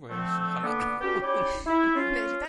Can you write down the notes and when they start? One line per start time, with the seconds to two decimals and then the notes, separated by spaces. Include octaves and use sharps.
0.10 D3 F3 A3 C4
0.63 D3 A#3 B3 D6
1.01 D3 B3 C#4 F#4 G4
1.22 C#4 E4 G4 D5
1.66 E4
1.95 C#4 F4